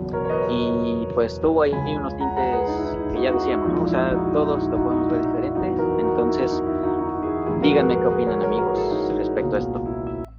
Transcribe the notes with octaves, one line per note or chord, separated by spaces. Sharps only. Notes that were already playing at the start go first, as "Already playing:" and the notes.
Already playing: F#1 E2 B2
A#4 C#5
C#5
B4 D#5
C#2 C#3 G#3 C#4 G#5 B5
F#5 A#5
F#5 A#5
G#4 B4
D#4
E4
D#4
E4
D#4 F#4
D#4 F#4
E4
A#1 A#2 G#3 D#4
E4
D#4 F#4
E4
D#4
D#4
E4
D#4 F#4
D#4
E4
D#4
E4
F#2 E3 B3 D#4 F#4
F#4 A#4
D#4 F#4
E4
D#4
E4
D#4 F#4
D#4 F#4
E4 G#4
A#1 G#2 D#3 A#3 E4 G#4
F#4 A#4
G#4 B4
G#4 B4
G#4 B4
A#4 C#5
A#4 C#5
F#4 A#4
E4 G#4
D#4 F#4
C#2 B2 A#3 C#4
E4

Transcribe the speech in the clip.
y pues tuvo ahí unos tintes que ya decíamos, ¿no? O sea, todos lo podemos ver diferente, entonces díganme qué opinan amigos respecto a esto.